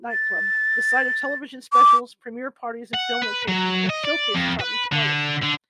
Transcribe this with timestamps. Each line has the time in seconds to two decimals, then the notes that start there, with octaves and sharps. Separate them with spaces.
0.10 A6
1.73 D6
2.94 F#5
3.22 B4
3.48 F#3
3.90 D#5
4.05 D5
4.35 F2
4.60 B4
4.92 D3
5.43 D3